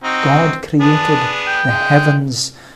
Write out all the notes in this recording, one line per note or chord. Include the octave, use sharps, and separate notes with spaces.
C4 D#4 F#4
B3 D4 G#4 A5
G5
G#3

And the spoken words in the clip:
God created the heavens